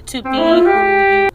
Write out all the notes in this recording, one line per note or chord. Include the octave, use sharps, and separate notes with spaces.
C4
E4
F4
G4